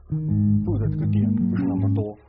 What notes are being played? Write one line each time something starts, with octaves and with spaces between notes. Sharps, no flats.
D#3
G#2
G#1
G#1
D#3
G#2
A#3
F#3
C#4
G#2